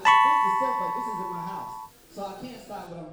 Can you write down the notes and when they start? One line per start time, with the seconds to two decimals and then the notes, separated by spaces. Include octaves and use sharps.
0.05 A5 B5 C#6